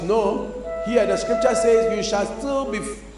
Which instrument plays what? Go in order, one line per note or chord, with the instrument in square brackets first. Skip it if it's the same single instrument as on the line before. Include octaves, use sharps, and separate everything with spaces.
[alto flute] G#3
B4
E5
A3
G#4